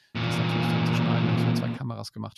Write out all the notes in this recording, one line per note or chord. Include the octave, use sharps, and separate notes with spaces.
E2 A#2